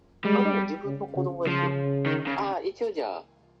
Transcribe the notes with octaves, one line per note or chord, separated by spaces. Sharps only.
G3 G#3
C#3
C#3
C#3 F3
D#3
C#3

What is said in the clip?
あ、でも自分の子供ですよ。ああ、一応じゃあ、